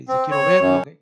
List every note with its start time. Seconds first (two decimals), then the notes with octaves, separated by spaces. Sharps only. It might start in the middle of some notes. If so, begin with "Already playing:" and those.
0.08 C4
0.31 C#5
0.60 F#2